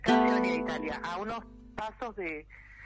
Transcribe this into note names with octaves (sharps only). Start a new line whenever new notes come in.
A3 B3 G4 B4